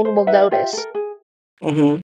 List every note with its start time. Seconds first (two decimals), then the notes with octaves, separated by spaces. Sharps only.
0.05 C5
0.27 D#4 B4 E5 F#5
0.51 F4 G4 E5 F5
0.73 A4 A#4
0.95 G#4